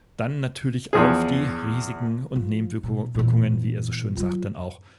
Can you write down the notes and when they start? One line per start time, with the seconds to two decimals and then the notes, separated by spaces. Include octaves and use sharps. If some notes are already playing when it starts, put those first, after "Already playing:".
0.93 E2 F3 G#4
2.36 F3
2.83 B2
3.15 E2 A#2
4.17 F#3 F4